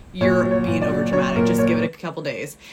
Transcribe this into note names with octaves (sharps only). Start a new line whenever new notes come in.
A#2 C#5
F#3
C#5
A#2
D5
F#3
F#3 C#5
A#2 A#4
A#2 C#5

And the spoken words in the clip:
You're being over dramatic. Just give it a couple days.